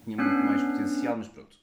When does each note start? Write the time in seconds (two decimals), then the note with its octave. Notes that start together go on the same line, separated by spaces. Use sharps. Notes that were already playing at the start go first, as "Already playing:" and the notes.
0.18 B3 C#4 D4 F#6 C7